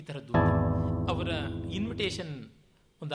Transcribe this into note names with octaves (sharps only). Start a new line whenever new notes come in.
G#1 E2 E4 D5 G#5 A5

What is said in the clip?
ಥರದ್ದು ಅಂತ. ಅವರ ಇನ್ವಿಟೇಷನ್ ಒಂದು